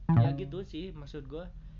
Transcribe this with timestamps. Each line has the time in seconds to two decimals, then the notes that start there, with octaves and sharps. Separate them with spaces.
0.09 E3
0.17 A#2
0.24 C#3